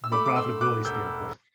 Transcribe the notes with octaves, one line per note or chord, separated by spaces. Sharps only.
E6
A3 B5 D6
D6
C6 E6
A3
D6 F#6
E1 E6 G6